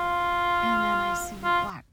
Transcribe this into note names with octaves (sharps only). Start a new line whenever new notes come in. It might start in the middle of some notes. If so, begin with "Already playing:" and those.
Already playing: F4
F4